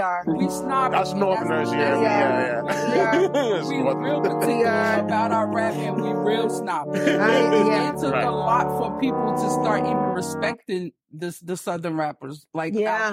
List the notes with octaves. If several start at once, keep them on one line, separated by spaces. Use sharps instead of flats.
D2 D3 F#3
A#2 F#3 D4 F4
F#2 D3 F3 G#3 D4
D#3 F#3 A#3 F4 G#4
G#2 F3 G#3
D3 F#3 A#3
D3 F#3 D4
D2 D3 F#3
D#2 D#3 F#3 B3
F#2 D#3 A#3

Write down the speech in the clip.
are. We snobbish. Us and that's- Northerners, yeah, we, that's- yeah, yeah. We Us we real particular about our rap and we real snobbish. I, yeah. It took Right. a lot for people to start even respecting this the southern rappers like Yeah.